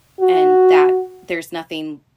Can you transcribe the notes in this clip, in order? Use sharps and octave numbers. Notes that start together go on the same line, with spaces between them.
F#4